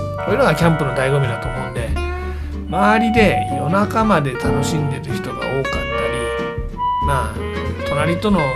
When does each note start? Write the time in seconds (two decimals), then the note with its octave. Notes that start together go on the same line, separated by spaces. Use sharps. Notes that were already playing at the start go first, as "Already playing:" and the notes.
0.18 A#4 E5 F#5 B5
2.71 F#5
4.42 D3 A#3 C4 A4 F5 G#5
5.89 A#4 D5
6.78 B5
7.37 G#3
7.80 C#5